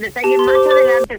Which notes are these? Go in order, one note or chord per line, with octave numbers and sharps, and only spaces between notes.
G4 A5
C6
C5
D6
C5 D6